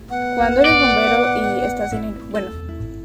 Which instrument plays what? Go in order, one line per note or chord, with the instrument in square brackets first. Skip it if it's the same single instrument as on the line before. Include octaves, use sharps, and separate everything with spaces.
[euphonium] B3 [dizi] F#5
[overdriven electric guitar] D5